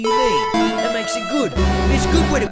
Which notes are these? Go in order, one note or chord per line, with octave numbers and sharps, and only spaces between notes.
A4 B5
A3 E4 F5
E5
C#2 G3 F#4